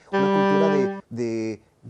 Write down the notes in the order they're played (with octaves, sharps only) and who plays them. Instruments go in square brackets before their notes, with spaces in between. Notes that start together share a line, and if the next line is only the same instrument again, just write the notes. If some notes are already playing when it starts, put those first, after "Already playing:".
[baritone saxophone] G3